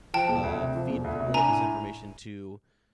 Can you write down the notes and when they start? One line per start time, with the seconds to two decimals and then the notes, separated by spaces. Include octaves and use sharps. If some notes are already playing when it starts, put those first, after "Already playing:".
0.14 F3 G5 A5
0.29 E1
0.44 D2
0.59 C3
0.75 F3
0.89 E1
1.04 D2
1.20 C3
1.34 D4 G#5 A#5
1.49 A2